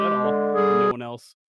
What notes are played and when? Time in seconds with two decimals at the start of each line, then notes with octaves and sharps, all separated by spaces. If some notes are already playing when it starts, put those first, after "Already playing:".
Already playing: G#3 G4
0.22 D3
0.53 G3 G#4